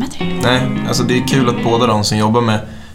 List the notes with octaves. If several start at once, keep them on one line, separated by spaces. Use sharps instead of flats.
F2 F#4
C3
G#3
D#3
F2
C3
G#3 C#4
A#3
D#3
B3
A#3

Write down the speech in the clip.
mäter? Nej, alltså det är kul att båda de som jobbar med